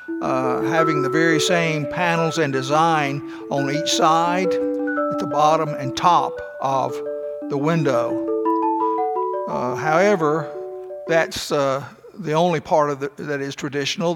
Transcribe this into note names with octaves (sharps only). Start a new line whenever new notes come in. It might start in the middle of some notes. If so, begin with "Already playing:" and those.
Already playing: F#6
E4
E4
A4
E4
F#4 E6
F#4
F#4
A4
D5
D4
D5
D5
F#6
A4 E6
E4 F#6
E4 E6
E4 D6
E4
E4
E4
A4
E4 F#6
D5
E4
D5
D4
B4
D4
D4
F#6
D5 E6
D4
D5
D4
D5
E4
E4
B4
D5 F#6
D5
D4 E6
A4
D5
D5
D4
D4
E4
D5
E4
A4
E4 B5
E4 A5
A4 B5
A4 F#5
F#4 B5
D5
F#4 A5
F#4
E4 F#5
E4
A4
D5
F#4
F#4
D5
F#4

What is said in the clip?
uh, having the very same panels and design on each side, at the bottom and top of the window. Uh, however, that's uh, the only part of the, that is traditional.